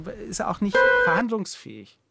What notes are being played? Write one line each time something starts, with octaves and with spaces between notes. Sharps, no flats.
B4 C5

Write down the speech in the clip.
ist auch nicht verhandlungsfähig.